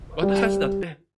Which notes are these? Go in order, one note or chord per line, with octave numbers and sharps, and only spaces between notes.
G3